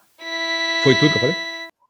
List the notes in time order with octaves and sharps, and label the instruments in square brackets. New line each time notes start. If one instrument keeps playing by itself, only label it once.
[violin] E4 B6